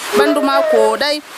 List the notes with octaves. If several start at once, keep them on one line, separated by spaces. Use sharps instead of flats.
G#4
E5
D#5
E5
D#5
C#5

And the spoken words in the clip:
ɓandu maako oɗay